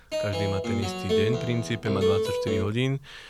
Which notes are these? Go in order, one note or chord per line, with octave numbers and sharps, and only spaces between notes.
D#4
E3
A#2
F#3
A3
E2
C2
A3
B4
A2